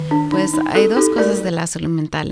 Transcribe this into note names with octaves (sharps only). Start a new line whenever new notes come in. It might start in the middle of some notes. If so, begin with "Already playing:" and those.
Already playing: D#3
D4
D#3 D#4
D#4
C4 F#4 A4
D#4 G4
A3 A#4 D5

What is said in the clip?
Pues hay dos cosas de la salud mental.